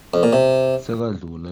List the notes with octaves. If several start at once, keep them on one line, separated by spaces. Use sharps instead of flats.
F2
A#2
C3